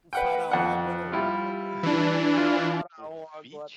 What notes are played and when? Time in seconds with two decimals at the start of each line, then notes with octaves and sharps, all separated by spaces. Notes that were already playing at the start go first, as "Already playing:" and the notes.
0.13 B4 F#5 G5
0.51 F2 F#5
1.12 G3 E4 F4
1.83 E3 D4
2.37 F4